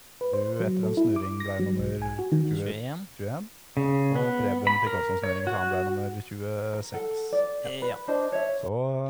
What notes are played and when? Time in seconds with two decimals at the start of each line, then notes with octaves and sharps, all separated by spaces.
0.21 B4
0.33 C5
0.60 F#3
0.83 A4
0.97 E4
1.16 D6
1.40 A#6
1.60 F#3
1.78 B1
2.02 G#5
2.19 F#4
2.32 D#3
3.77 C#3
4.16 B3
4.67 B5
4.87 A#4
5.23 C#5
5.47 F#4
6.73 A#4
6.94 A4 F#5
7.33 D5
7.82 B4
8.08 D4 C5 D#5 A5
8.32 C#5 E5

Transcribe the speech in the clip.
Du etter en snurring blei nummer 20, 21. 21. Og Preben fikk også en snurring, så han blei nummer 26. Ja. Så